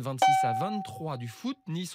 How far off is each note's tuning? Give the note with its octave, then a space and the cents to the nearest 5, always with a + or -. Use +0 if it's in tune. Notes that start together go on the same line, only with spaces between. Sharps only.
G5 -45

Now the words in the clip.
26 à 23 du foot. Nice